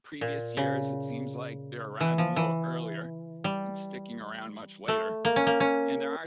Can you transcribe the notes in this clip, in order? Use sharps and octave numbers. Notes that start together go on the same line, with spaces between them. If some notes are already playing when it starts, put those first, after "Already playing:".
A#2
C#3
E3
F3
E3
G3
A3
A#3
C#4
A#3
C#4